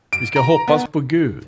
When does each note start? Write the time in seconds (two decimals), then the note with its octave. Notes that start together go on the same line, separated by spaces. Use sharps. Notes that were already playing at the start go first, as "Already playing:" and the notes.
0.13 D7
0.36 A#5
0.68 B3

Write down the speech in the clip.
vi ska hoppas på Gud.